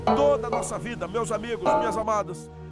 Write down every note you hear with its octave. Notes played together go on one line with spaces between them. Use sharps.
A3 B4
C#5
F3 D4 D#4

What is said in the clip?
toda a nossa vida, meus amigos, minhas amadas,